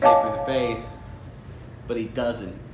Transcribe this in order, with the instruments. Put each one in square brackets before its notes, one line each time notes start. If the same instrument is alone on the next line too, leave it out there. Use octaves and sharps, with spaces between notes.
[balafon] C#5 D#5 F5 G#5 A5 D6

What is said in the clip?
Taker in the face. But he doesn't.